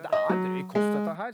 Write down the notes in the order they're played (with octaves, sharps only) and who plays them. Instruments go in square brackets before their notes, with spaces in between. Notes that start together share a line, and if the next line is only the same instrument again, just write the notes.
[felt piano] D#5
F#3
G#3